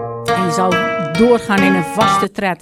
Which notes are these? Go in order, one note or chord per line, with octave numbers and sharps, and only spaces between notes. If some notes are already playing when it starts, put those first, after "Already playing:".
Already playing: A#2
A#3
E4
A#4
C#4
G3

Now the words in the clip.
En je zal doorgaan in een vaste tred.